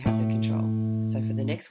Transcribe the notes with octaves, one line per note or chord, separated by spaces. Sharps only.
A2 A3